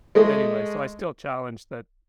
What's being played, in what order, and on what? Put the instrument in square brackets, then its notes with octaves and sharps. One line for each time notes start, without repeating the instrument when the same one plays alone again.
[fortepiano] G#3 A3 D#5